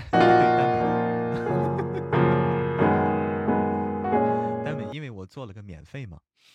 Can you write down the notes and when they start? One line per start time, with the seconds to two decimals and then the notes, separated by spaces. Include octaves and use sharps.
0.13 A#2 F3 A#3 D#4 F#4
0.20 F4
0.28 F#4
0.80 A#2 F3 A#3 D#4
1.46 F#2 C#3 F3 A#3 G#4
2.13 F#2 C#3 F3 A#3
2.79 F#2 D#3 G#3 B3
3.46 F#2 D#3 G#3 B3
4.04 F#4
4.12 A#2 G#3 C#4 G#4